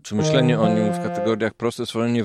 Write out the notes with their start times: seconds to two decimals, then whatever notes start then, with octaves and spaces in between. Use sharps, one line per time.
0.18 D#3
0.63 F3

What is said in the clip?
czy myślenie o nim w kategoriach proste stworzenie